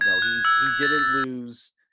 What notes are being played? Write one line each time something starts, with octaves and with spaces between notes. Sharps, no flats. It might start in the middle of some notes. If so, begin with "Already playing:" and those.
G#6
F#6
E6
G#6
A6
A6